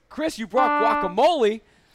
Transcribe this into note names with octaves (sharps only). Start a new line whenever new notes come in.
D4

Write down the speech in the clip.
Chris, you brought guacamole.